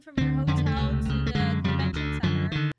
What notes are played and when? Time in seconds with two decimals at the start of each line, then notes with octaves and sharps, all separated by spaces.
0.17 D2 D3 C4
0.47 F2 D3 C#4
0.57 B3
0.66 A3
0.76 C#2 C3
1.05 C#2 C#3
1.26 A3
1.35 F#2 D3 G#3
1.64 F2 C#3 G3
1.79 F#3
1.93 D2 D3
2.23 F#2 D3 F3
2.51 D3 D#3